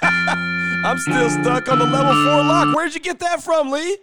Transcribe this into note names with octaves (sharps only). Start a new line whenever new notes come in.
F2 F6 A6 D7
D3 F3 G#4
D3 E3 A#3 E6
D3 D6 F7